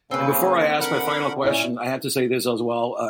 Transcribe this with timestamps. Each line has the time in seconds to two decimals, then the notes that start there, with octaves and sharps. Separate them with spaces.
0.11 C#3 A#3 C4 B4
0.80 D3 A#4 F#5 B5
1.44 A#2 C#4 E4 C#5 D5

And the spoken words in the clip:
And before I ask my final question, I have to say this as well, uh,